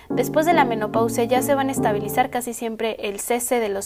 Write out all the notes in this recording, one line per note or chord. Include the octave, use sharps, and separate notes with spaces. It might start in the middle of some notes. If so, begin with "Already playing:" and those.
D3 G3 A#3 C#4 F4
D3 G3 A#3 C#4 F4
A#2 A3 C#4
A#2 A3 C#4
F2 D3 A3 C#4 G4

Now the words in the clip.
Después de la menopausia ya se van a estabilizar casi siempre el cese de los